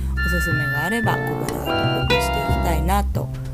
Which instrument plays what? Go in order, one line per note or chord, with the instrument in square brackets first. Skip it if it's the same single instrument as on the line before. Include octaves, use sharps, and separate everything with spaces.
[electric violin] F6 [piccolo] A6
[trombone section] A#1 [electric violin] A4
[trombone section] G2 B2 E4 [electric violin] G5 F6 [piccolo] F7
[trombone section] F#2 E3 [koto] B4 [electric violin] F5 A#5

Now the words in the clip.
おすすめがあればここでアウトプットしていきたいなと